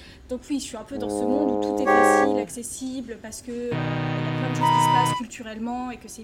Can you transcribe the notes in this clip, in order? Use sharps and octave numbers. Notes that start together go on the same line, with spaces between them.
G#2
G#2 G4 C#5
B2 D#3
A#5 B5